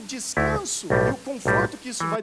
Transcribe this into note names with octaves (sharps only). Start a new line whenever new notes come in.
D2 D3 A3 E4
B1 A2 G3
B1 A2 G3
E3